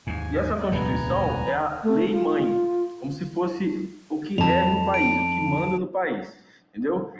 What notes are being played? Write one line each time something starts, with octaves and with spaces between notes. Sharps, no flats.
D#2 G#2 G#5
D#4 D5
E1 D2 A2 B3 G#5 A#5
A3
F4
F2 A5 F7
D7